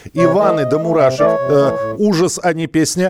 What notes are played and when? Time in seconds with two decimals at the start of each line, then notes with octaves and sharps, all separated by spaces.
0.18 C3 C#5
0.39 E3 A3 D#5
0.59 C3
0.79 E3 A3
0.98 C3 E5
1.19 E3 A3 D5
1.26 C#5
1.39 C3
1.59 E3 A3
1.79 A2